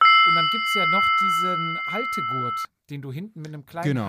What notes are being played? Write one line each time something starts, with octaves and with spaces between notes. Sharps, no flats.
E6 C7